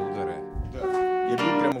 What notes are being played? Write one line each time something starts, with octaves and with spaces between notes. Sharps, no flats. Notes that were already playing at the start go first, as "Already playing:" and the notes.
Already playing: D3 F#3 A#3 G4
F#4
G3 A#3 D4 A#4